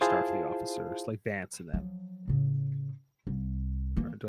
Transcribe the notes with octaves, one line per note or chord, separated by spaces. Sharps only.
E4 F4 G#4 C5 F5 A5
F3 F#3
A2 C#3
C2
E3 A#3